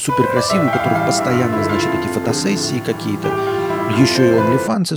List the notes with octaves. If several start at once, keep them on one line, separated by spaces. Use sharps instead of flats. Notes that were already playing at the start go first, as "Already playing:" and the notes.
B4
C5
D5
A2 E5
G5
F5
E3 G3
F5
G2 E5
F4
D3 A3 E4
F4
F2
D3 F3 A3
A2
E3 G3
A2 G4
F4
G3
E4
F2 F4
C5
C3 E3 A3
B4